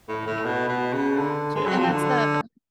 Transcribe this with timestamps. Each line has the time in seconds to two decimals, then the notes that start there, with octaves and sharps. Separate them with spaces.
0.09 A2
0.26 A2
0.45 B2
0.69 B2
0.93 C#3
1.17 D3
1.55 G#3
1.67 F#3
1.78 F3
1.89 D3